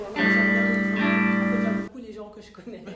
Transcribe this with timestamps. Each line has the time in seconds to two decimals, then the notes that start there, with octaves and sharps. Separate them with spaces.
0.16 A2 G3 D4
0.96 A2 G3 D4